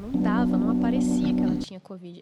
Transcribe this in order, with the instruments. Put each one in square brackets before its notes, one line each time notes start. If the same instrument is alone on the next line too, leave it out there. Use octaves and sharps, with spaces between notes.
[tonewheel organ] F#3 B3 D4